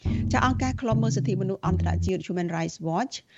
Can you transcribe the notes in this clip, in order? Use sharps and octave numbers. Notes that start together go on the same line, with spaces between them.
F1 G#2 B2 A#3
C3 D#3
F2 E3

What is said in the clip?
ចាអង្គការឃ្លាំមើលសិទ្ធិមនុស្សអន្តរជាតិ Human Rights Watch